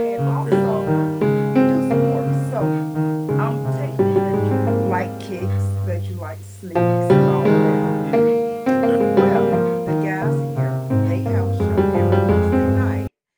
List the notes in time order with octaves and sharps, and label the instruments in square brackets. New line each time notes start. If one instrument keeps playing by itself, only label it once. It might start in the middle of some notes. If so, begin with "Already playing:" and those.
Already playing: [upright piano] A#3
[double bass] C#3
[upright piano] G3
[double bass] D#3
[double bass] C#3 [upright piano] G#3
[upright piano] C4
[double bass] C#3 [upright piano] A#3
[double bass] C#3
D#3
D#3
[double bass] C#3 [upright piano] G#3
[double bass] C3
[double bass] G#2 [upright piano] G3
[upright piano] G3
[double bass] G#2 [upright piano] G#3
[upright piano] C4
A#3
[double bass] G2
[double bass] A#2 [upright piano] F3
[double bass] C#3 [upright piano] G3
[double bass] D#3 [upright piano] G#3
[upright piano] A#3
C4
A#3
G#3
G3
A#3
[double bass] F3 [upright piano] A#3
[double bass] D#3
[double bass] C#3 [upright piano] A#3
[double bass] C3
[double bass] G#2 [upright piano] C4
[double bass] G2 [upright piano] A#3
[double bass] F2 [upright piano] G#3
[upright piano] G3
[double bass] G2 [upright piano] F3
[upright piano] G3
[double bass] F2 [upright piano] G#3
[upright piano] C4
[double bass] G2